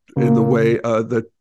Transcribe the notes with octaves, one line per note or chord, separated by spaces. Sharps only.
C#3 A#3